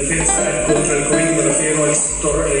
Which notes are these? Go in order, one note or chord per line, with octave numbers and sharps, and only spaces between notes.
B4
A4
G4
G3 F4
E4
G3 F4
G3 E4
D4
D4